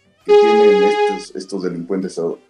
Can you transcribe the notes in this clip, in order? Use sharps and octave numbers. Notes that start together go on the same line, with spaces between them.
G#4